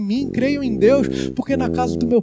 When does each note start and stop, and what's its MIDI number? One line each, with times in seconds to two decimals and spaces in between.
0.17 0.56 30
0.62 1.30 36
1.51 2.09 40